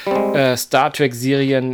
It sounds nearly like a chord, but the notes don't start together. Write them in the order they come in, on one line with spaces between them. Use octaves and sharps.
G3 C4 G#3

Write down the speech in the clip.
äh, Star Trek-Serien.